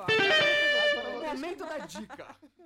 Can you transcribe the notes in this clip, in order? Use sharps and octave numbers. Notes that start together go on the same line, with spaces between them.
A4
G4
D#5
D5